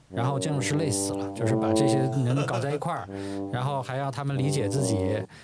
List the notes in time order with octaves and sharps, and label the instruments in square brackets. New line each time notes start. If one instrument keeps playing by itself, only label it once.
[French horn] F#2
G2
A2
G2
G2
F#2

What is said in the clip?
然后建筑师累死了，就是把这些人搞在一块儿，然后还要他们理解自己